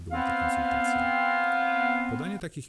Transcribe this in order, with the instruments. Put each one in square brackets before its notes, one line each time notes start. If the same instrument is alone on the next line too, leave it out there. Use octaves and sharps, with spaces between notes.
[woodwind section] B3 C4 F5